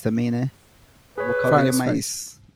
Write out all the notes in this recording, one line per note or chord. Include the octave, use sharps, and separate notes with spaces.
G#4 B4 C#5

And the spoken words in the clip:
também, né? O vocal dele é Faz, mais,